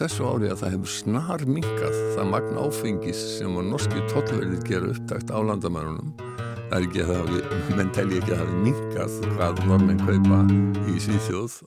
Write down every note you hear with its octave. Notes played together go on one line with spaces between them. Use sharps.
G#2
A2
G#2
A2
A#2
B2
A#2
A#2
B2
C3
C#3
C#3
D3
C#3
D3
B2
A#2
A#2
A2
G#2
F#2
F#2
G2
F#2
G2
G2
G#2
G#2
A#2
A2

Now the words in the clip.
þessu ári að það hefur snar mingað það magna áfengis sem að norski tollverðir gera upptækt á landamærunum. Það er ekki að það hafi, menn telli ekki að það hafi mingað hvað normenn kaupa í Svíþjóð